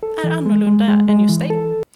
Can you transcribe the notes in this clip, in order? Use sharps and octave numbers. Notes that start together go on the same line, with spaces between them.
A4
E3
G#3
G#3
G#3
G#3
E3
A4